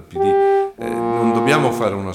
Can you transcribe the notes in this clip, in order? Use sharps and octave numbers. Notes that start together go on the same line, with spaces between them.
G4
A#2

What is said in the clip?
PD. Eh, non dobbiamo fare una